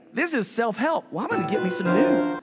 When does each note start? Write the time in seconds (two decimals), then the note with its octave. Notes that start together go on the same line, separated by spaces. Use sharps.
1.31 A2 E3 G3 E6
1.54 F4 F#4 B4 F#6
1.85 F#2 D#3 F3 D4 A#4 C5 F5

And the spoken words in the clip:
This is self help. Well, I'm going to get me some new,